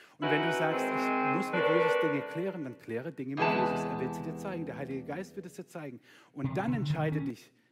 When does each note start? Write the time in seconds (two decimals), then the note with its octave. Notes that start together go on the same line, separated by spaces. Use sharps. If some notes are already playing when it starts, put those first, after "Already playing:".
0.22 C#4 D#4 E4 F#4 B4
0.71 D#3 G#3 C4
1.53 A3 C4 D4 A#4 B4
3.37 E2 C3 G#3 B4 A5
6.44 C3
6.68 D3
6.90 D#3
7.12 C#4